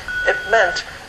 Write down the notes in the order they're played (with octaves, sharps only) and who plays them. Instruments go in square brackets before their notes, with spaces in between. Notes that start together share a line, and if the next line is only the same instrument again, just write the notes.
[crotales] F#6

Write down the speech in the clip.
It meant